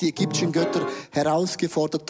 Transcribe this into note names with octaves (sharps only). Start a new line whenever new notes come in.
B2 D3 D#3 G3 G#3
C3 G3 D4 F4 G#4 C#5